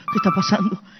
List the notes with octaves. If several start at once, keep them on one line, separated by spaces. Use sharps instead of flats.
D6
E6
D6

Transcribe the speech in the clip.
¿Qué está pasando?